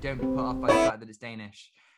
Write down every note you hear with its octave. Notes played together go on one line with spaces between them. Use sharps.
C4 G4 B4
B3 E4 A4 C#5 B5